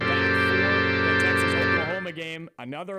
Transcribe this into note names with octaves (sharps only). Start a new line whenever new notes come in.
F#2 A#2 G4 A4 C5 D5